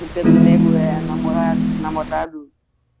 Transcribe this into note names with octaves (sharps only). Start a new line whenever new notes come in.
D#3 E3 G#3 B3 D#4 E4